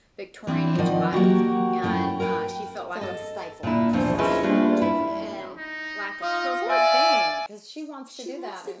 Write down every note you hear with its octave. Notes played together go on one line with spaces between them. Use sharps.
E3 C4 D4 E4
D#3 F3 D5 D#5 F#5
F#3 A#3 F#4 G4
F#2 F3 A3 C#4 E4 G5
A#4 B4 F5 G5
A4 D#5
A#2 D3 D4 E4
D2 B2 D3 E3 F3 C4
C#4 E4 F4 G#4 B4 D#5
G3 A3 A#3 D4 F4
E4
D#4
D#4 F4 D#6
D5 E5 G#5